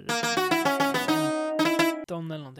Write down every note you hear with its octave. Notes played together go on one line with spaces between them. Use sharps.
A#3
A#3
F#4
E4
C#4
C#4
B3
D#4
D#4
E4
E4